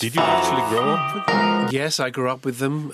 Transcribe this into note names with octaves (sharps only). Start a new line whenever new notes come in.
E3 F3 F#4 A4 A#5
G4 D#5
F3 G#3 B3 A#4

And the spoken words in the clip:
did you actually grow up with them? Yes, I grew up with them.